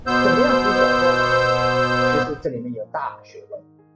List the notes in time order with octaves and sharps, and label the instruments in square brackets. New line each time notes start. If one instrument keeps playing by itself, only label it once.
[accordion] B2 B3 C5 E6 G6